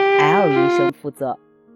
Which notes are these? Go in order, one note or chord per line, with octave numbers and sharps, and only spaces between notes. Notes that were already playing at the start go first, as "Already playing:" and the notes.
Already playing: G4
F4